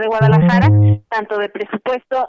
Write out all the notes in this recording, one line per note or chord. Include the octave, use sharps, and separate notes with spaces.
C#3
D#3
F3
F#3
G#2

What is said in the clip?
de Guadalajara tanto de presupuesto